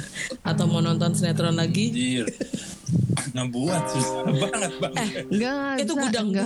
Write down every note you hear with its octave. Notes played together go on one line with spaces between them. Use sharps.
A#2 D#3 F3 G#3
C3 D#4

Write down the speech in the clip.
atau mau nonton sinetron lagi, Anjir. Ngebuat susah banget bang. Eh, Enggak itu bisa, gudang enggak.